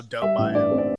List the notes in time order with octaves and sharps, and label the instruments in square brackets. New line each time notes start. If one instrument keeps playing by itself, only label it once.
[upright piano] G3 E5
A1
G2 D5
C4
D5